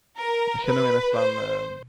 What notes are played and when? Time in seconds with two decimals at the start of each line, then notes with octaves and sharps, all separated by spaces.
0.18 A#4
0.67 B4
1.16 C5